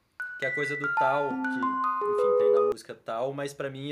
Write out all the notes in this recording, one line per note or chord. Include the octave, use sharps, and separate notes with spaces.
F#6
B6
F6
A5
C4
F#6
C6
D#6
G#4
B4
G#4
D#6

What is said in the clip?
que é a coisa do tal, que enfim, tem na música tal, mas pra mim